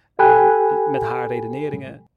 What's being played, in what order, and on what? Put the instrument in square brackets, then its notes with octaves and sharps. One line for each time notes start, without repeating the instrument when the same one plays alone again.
[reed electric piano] G4 A4 G5 G#5 B5 F#6